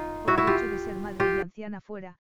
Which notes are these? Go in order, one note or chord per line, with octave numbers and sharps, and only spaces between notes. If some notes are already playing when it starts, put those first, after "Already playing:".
Already playing: D#4 F4
E4 F#4
E4 F#4
F4 G4
F4 G4